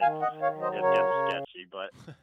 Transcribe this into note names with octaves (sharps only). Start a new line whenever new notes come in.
D#3 F5 G#5
D#5 F#5
D#3
C#5 F5
F#3
C5 D#5
C#3 A#4 C#5
C#3